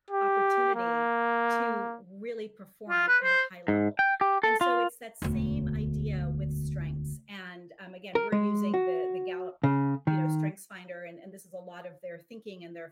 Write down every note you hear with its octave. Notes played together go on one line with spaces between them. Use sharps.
G4
A#3
F4
B4
C5
G#2
G5
G4
A4
F4
E1 D2
A#4
G#3
F#4
C#3
D#3